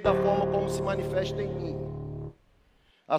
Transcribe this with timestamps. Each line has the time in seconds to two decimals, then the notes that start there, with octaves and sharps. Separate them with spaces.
0.05 D1 F#3 G4 C5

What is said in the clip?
da forma como se manifesta em mim. A